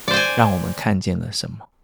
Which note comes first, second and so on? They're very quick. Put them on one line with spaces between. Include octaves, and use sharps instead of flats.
D5 C5 G5 G#5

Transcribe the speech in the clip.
让我们看见了什么？